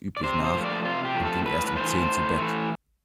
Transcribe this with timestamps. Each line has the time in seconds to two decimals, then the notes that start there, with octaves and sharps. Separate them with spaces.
0.17 D5
0.23 C3 C5
0.45 C5
0.54 F3 A3
0.65 D5
0.85 C3 F4
1.05 G4
1.15 F3 A3
1.25 A4
1.46 A2 B4
1.67 B4
1.76 E3 A3 C5
2.07 A2
2.38 E3 A3